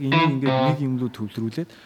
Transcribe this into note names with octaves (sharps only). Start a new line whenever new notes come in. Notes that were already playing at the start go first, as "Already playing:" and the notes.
E3
C3